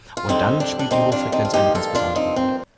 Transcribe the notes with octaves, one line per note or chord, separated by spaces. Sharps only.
F4
F2 D3 G3 C4 D#4
D4
D4
C4 D#4
D4 F4
C4 D#4
F4
G2 F3 A#3 D#4 G4
F4 A4
D4 F4
C4 D#4
C4